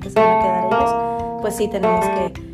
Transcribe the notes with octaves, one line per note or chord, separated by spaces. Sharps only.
A3
A#3
A3
G3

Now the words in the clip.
que se van a quedar ellos, pues sí tenemos que